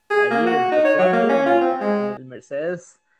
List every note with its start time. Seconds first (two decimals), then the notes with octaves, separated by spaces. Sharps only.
0.10 G#4
0.31 A#3
0.46 F#4
0.72 D#4
0.84 C#5
0.98 F#3
1.13 A#3
1.29 C#4
1.46 F4
1.61 C4
1.80 G#3